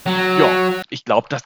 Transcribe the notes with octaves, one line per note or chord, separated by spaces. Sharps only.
F#3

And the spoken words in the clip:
Ja, ich glaube,